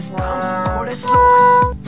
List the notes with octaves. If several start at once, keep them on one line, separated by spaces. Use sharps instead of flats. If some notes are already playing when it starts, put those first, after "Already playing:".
F#3
B4